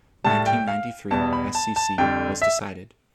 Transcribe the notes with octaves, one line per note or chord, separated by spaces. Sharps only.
A2 G3 A5
G5
F5
E2 B2 G3 A5
B5
A5
A5
F2 D3 G3 G5
E5